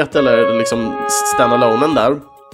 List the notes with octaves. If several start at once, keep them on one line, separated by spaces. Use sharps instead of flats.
C#5
G#4